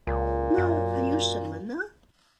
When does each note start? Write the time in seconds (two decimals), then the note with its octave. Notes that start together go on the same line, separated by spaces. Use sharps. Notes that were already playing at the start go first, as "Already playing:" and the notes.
0.07 C#2 A#2
0.58 F#2